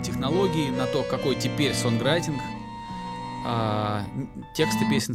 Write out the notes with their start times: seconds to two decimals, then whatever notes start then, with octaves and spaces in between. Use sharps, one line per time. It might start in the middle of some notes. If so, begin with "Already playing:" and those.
Already playing: E2 B2 F#3 B3
0.30 A#4 C5
0.73 B4 C#5
1.16 A#2 F#3 B3 D4 C5 D5
1.59 D5 E5
2.01 G5 A5
2.30 A5 B5
2.59 A#5 C6
2.87 B2 G3 B3 D4
4.58 A2 F3 G#3 A5 B5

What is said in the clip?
технологии, на то, какой теперь сонграйтинг, а, тексты песен